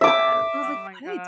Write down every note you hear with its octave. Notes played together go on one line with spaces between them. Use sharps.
E5 D6